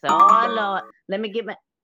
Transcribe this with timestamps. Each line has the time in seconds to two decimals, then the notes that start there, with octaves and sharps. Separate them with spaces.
0.09 E4 D#6
0.20 D6
0.29 C#6 D#6
0.43 A4 C#5